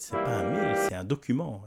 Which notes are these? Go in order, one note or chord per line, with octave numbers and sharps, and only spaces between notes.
G#2 E3 G3 A#3 E4
G4